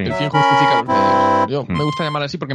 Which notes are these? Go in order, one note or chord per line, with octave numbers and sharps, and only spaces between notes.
F#3 E5
C#4 A#4 B5
G2 C4 E4
C6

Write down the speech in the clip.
El fin justifica los medios. Yo Mm. me gusta llamar así porque